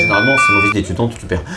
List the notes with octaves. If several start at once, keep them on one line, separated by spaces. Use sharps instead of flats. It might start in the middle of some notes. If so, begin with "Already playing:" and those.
Already playing: D7
F#6
D6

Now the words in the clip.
Généralement, c'est mauvaise idée, tu tentes tu perds.